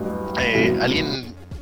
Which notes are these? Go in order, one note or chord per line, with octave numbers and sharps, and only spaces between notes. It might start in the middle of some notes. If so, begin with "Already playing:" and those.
Already playing: A1 G2 F#3
C2 B2 F#3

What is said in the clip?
Eh, ¿Alguien